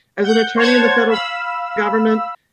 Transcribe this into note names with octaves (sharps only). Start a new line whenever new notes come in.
F#5 G6
C5 C#5 F#5 A5 G#6
F5 B5 E6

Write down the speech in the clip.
As an attorney in the federal government,